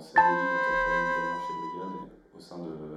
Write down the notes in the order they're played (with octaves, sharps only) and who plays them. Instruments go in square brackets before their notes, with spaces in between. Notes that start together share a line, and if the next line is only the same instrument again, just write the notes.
[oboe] C5 [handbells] A5 A6 [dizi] B5